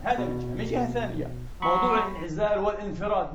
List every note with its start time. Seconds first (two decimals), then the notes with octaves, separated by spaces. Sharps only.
0.18 B2
1.62 F#3 B5 C#6